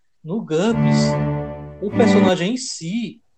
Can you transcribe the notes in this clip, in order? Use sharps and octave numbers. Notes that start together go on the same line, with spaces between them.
D2 D3 A3 D4
A2 G3 B3 D4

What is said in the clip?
No GUPS, o personagem em si,